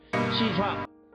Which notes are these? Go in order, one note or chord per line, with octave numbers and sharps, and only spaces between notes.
G1 G2 B2 A#3 D#5 C#7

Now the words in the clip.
矽创。